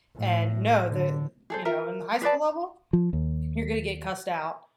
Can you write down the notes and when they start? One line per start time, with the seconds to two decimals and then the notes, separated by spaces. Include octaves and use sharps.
0.17 A2
0.89 D3
1.50 G#4 A4 C5
1.65 F4 A#4 E5 A#5
2.22 G#4 B4 D5 A5
2.93 F3
3.13 D#2